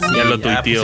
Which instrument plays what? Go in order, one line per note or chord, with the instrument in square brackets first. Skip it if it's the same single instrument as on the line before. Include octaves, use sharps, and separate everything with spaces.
[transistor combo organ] D#5
F6
D5